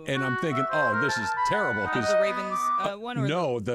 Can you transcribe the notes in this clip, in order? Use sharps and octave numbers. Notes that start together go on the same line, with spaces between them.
F#4
E5
C5
A#4
A5
B5
F#5
D#4
D#5
B3
D6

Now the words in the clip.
And I'm thinking, oh, this is terrible because the Ravens uh, one or no, the,